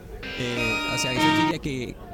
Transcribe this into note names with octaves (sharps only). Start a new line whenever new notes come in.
G3 C4
D4 A#4 D#5 D#6
A2 F3 D#4 G4 A#4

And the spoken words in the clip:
eh, o sea, que yo te diría que,